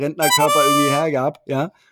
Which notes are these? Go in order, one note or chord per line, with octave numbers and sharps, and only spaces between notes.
G5
B5
A4
D5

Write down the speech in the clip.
Rentnerkörper irgendwie hergab, ja.